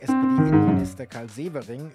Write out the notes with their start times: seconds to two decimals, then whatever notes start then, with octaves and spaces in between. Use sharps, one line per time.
0.08 C4
0.23 C4
0.38 D#3
0.52 G#2
0.67 F#2